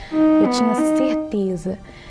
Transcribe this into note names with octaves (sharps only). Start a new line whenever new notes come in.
D#4
B3
D#4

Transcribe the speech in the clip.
Eu tinha certeza.